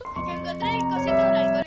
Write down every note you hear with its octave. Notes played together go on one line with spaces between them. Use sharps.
C6
F2 C#6
C3 A#5
C#5
G3 E5